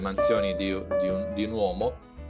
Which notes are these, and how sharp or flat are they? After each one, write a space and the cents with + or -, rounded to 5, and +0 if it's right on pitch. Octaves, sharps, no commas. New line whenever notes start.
D5 -5
D5 -40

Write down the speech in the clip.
mansioni di, di, un, di un uomo.